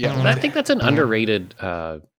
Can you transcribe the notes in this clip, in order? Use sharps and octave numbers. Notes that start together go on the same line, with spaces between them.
C#3
C3
A#2